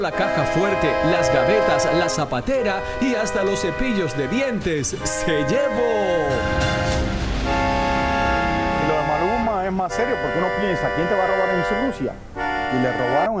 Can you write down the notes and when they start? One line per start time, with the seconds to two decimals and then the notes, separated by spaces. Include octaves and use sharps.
0.11 C4 E4 G#4 C5 D#5
2.55 G4 B4 D#5
5.00 D#4 G#4 C5
7.45 G#4 C#5 F5 A5
9.90 G4 B4 D5 F5
12.35 D4 F#4 A#4 D5 F5